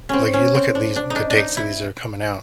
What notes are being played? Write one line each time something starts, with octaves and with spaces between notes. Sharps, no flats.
C4 C#4
C#4
C4
D4
D4
D#4
D4
D4
D#4
E4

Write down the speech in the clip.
like you look at these the dates that these are coming out.